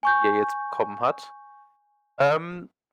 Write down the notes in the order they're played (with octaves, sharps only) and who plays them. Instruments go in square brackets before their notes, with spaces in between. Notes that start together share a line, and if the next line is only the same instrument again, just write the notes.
[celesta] G#5 C#6 G6